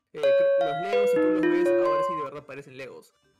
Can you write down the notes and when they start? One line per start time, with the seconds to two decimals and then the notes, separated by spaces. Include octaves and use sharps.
0.23 C#5
0.61 F5
0.93 B4
1.16 D#4
1.43 F4
1.66 C#5
1.86 C6